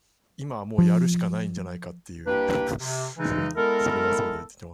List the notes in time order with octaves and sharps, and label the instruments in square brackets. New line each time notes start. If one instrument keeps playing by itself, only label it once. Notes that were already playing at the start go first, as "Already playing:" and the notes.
[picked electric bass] F3
[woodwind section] C2 A#3 D4 G4 B4
C3
C#3 E3 G#3 D#4
G#3 B3 E4 A4 A#4